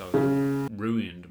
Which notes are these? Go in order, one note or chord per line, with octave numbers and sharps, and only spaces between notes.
C#3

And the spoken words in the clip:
I was ruined.